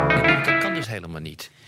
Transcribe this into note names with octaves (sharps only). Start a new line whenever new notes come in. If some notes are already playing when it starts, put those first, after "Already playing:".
Already playing: D2 C#3 E3
D#4
E4
F4
E4